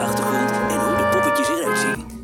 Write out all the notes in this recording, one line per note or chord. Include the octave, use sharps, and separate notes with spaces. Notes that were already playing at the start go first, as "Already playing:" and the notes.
Already playing: A#2 G#3 C4
G#4 C5
A#4 D5
C3 F3 G#3 G#4 C5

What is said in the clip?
achtergrond en hoe de poppetjes eruit zien.